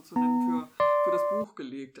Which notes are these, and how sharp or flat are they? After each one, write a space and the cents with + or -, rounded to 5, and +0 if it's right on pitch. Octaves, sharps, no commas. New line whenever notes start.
B3 +0 A#5 -25
D5 +0 C6 -5